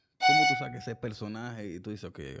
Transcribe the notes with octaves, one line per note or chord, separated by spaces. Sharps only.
F#5